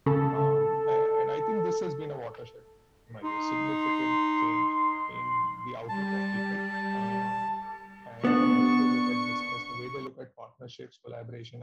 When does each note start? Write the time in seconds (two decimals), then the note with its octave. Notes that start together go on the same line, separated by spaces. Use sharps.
0.06 C#3 A4
3.23 D#4 C6
5.89 G3 A5
8.25 B3 D4 C#6